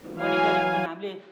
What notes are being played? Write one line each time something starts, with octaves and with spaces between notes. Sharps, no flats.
E3 F#3 F5 G#5